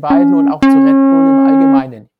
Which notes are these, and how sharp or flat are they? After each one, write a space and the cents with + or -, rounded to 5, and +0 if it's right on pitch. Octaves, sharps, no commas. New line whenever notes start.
C#4 +25
C#4 -35